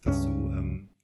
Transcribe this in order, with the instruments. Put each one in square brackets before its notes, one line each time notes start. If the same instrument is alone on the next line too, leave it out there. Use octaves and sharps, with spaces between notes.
[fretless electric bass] C#2 G2 C#4